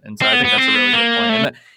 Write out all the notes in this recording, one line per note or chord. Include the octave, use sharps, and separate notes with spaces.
C4
B3
B3
C4
B3
A#3
A3